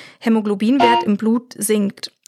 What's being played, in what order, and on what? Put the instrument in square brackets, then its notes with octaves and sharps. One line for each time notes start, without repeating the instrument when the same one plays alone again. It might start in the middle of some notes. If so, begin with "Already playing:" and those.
[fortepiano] F4 [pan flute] A#5